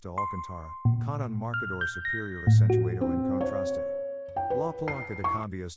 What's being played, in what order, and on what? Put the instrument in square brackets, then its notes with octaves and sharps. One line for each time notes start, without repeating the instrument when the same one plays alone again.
[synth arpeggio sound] C6
A#2
F6
G6
A#6
A2
F#4
[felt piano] C4
C#5
G5
B4
C7
C#6